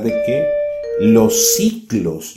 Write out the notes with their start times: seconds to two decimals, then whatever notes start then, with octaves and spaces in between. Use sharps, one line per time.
0.09 D5
0.83 A#4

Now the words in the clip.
de que los ciclos,